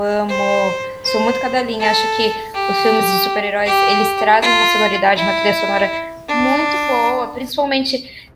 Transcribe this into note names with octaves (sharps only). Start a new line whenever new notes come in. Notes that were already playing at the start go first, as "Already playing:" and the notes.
C5
C5
A4
G4
G4
F4
E4
D4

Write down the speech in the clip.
amo. Sou muito cadelinha. Acho que os filmes de super-heróis, eles trazem uma sonoridade, uma trilha sonora muito boa, principalmente